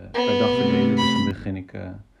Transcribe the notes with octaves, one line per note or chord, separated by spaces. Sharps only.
B3
C3 A3
B5